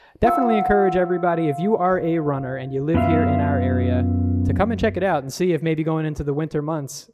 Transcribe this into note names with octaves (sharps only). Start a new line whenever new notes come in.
F4 F#5 E6
F#2 B3 F4 E5 F5